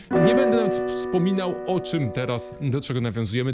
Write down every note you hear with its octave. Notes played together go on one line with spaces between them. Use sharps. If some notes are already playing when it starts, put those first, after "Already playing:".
B3 F#4 D5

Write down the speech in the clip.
Nie będę nawet wspominał o czym teraz, do czego nawiązujemy.